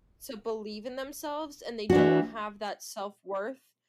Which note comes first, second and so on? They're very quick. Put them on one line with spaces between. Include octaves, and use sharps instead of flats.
F#4 D4 E3 A3